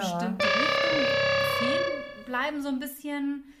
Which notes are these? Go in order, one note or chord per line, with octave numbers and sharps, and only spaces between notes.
C#5 D5